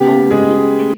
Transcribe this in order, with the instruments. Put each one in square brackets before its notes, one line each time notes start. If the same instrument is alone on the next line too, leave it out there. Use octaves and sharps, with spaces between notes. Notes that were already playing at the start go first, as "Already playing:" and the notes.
Already playing: [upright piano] C#3 B3 G4
G#3 G#4